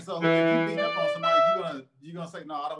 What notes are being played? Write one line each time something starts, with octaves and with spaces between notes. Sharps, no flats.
E3
D5
E5